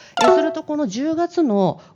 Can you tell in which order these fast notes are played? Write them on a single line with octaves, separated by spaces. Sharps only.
F5 A5 E5 F#4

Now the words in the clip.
えするとこの10月の